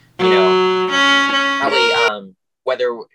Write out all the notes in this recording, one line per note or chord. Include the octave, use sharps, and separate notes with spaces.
F#3
C#4
C#4
A#4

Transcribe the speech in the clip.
you know probably um whether